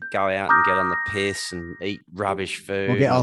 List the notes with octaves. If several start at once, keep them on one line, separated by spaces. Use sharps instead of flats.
G6
A#5 D6 D#6 F6 G6 A#6
A#6